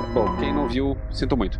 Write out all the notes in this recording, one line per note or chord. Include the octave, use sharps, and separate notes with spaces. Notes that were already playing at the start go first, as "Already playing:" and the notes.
Already playing: A#2 B5
F#3
B5
A#2